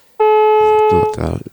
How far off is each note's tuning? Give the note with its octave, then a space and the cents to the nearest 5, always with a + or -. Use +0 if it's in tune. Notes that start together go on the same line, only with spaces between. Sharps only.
A4 -45